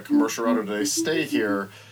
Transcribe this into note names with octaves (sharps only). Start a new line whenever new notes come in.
D4
B3
D4
E4
F#4
D4
D4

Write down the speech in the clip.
commercial route, or do they stay here